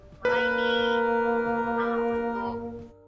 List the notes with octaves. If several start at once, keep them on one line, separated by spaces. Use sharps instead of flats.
A#3 A#4 B4